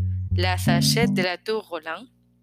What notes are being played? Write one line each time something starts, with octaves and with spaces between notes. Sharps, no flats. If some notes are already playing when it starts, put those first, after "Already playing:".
Already playing: F#2
F#2
D3 A3 C4
G3 B3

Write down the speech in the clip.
La Sachette de la Tour Roland,